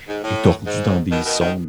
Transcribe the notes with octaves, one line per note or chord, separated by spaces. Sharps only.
G#2
A2
G#2
B2 D#3
B2 D#3
B2 D#3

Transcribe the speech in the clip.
est tordu dans des zones,